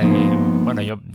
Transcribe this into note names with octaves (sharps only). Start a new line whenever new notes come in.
F3 A#3 B3 D#4 C5